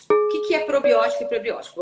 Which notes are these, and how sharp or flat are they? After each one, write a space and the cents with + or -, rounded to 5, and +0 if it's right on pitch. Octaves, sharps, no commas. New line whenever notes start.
G#4 +20
D5 -40